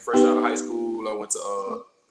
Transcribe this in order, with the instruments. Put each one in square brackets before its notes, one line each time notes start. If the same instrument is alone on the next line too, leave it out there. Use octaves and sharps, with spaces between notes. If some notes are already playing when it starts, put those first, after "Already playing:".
[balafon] B3 D#4 G4 B4